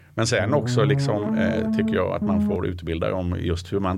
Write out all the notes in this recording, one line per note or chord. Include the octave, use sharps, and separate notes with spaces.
G#2
A2
B2
C#3
G#3
A3
G#3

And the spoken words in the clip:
men sen också liksom, eh, tycker jag att man får utbilda om just hur man